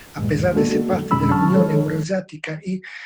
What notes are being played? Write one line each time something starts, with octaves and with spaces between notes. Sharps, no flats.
D2 G2 A#2 G#3
G#3 A#3 B3 D4 F#4 A4
F2 B2 G#3 C#4 B5 E6
F#3 C#4 A5 C#6 F6
D#3 F3 G#3 A4 C#5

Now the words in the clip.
a pesar de ser parte de la Unión Euroasiática y